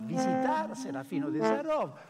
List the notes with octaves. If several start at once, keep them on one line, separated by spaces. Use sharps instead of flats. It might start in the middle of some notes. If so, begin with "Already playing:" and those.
Already playing: A3
C4
G#3
A3
C4
C#4
C#4
D#4
A3 E4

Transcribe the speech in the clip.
visitar a Serafino de Sarov